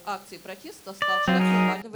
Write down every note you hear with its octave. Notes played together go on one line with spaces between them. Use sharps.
D5
F#3 C4 F4
D#4 G#4 A#4